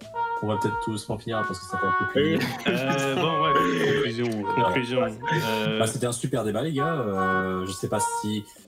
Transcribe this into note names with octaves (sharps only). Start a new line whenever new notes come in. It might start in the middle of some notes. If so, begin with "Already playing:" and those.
A#4
A#4
F#4
F#4
G#4
C#5
A#4
A#4
F#4
F#4
A#4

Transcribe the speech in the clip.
on va peut-être tous en finir parce que ça fait un peu plus. Euh, bon, ouais, conclusion. conclusion. Euh, Bah, c'était un super débat, les gars. Euh, je sais pas si.